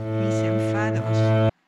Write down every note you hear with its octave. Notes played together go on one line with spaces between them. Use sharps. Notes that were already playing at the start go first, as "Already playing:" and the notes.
Already playing: A2
A2